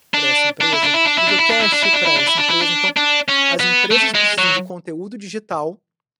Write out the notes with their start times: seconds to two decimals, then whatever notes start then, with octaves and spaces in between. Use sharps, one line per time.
0.14 D4
0.61 D4
0.72 E4
0.83 D4
0.94 E4
1.05 D4
1.17 E4
1.27 D4
1.39 E4
1.50 D4
1.60 E4
1.72 D4
1.83 E4
1.94 D4
2.05 E4
2.16 D4
2.27 E4
2.38 D4
2.49 E4
2.61 D4
2.97 D4
3.29 C#4
3.60 B3
3.91 A3
4.15 G#3
4.38 F#3